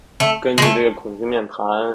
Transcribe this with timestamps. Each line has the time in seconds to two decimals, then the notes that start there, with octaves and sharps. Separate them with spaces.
0.20 A3
0.58 G#3
0.62 A3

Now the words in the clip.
根据这个恐惧面谈，